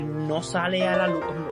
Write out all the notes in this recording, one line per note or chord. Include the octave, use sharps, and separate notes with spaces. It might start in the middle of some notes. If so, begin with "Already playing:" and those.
Already playing: A#2
C3
F3 D#5
D5
C5
F2 A#4